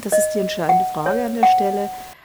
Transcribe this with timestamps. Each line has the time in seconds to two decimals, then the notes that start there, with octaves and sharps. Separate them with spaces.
0.12 D#5
0.69 F#5
1.06 C#5
1.43 F#5